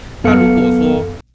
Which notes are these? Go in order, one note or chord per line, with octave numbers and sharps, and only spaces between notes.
F#2 B3 A4 F5 C#7